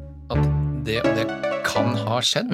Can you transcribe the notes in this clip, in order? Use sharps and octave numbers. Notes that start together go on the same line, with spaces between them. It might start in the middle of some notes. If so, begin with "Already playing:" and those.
Already playing: D2 C#4
D2 D3 A3
D5
C#3 G#3 C#4 E4 C#5 E5
F#5
D5 F#5
C#5 E5
A2 G#3 C#4 B4 D5